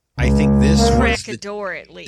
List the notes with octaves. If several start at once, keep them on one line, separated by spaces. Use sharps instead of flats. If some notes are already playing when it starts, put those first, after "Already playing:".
C#2
A#3